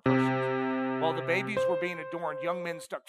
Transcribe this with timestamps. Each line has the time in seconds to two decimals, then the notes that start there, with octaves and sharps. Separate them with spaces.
0.06 C3
1.57 C5